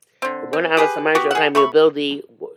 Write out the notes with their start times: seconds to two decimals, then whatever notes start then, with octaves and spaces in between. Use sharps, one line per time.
0.22 D3 C4
0.53 C4
0.77 G4 G#4 B4
1.15 B3 F#4 G4
1.31 G#4 F#5
1.55 A3 B5 C#6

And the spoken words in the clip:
You build the